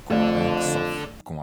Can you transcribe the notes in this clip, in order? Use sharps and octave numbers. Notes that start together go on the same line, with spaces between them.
F2 A3 A4 D5